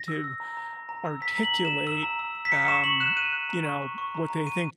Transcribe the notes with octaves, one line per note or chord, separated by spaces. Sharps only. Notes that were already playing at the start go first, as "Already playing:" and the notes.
Already playing: A#6
E6
E6
A#5
A#5
A#5
A#5
E6
A#5 B6
A#5
F#7
A#5
E7
A#5
E6 E7
A#5
E6
E6
B6
A#5 C#7
C#6 E7
C#6 F#7
F#6 E7
F#6 D#7
F#6
A#5
C#6
C#6
C#6
A#5
A#5
C#6 D#7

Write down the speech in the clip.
to articulate, um, you know, what they think